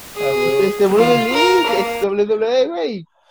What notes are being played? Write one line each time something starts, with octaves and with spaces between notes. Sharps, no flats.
G#4
F4
A#4
A#3